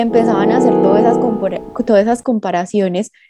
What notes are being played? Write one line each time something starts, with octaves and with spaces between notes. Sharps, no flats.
D#3 F#3 B3 E4 G#4 A4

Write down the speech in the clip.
empezaban a hacer todas esas, todas esas comparaciones